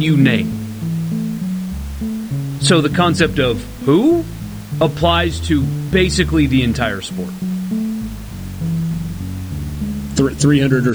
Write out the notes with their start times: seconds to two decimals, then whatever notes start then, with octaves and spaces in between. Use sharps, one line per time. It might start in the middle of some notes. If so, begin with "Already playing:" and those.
Already playing: E3
0.22 A3
0.51 G#2
0.82 E3
1.11 A3
1.41 F#3
1.71 C#2
2.01 A3
2.31 C#3
2.61 C#3
2.91 F#2
3.21 G#1
3.51 B3
3.81 B3
4.11 A1
4.41 G#2
4.71 D3
5.01 E2
5.31 E2
5.61 D3
5.91 D2
6.21 D2
6.51 D2
6.81 B3
7.11 F#3
7.42 F#3
7.71 A3
8.01 G#1
8.31 F#1
8.61 E3
8.91 F#1
9.20 F#2
9.51 D2
9.81 G#3
10.11 D2
10.41 D3
10.71 C#3